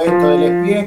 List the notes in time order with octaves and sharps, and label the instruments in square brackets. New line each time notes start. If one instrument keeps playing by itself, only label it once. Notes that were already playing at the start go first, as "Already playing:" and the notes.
[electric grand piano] F3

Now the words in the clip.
esto del espía,